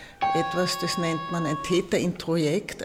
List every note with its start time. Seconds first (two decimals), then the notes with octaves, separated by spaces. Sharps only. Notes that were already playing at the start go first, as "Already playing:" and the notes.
0.22 C#5 G5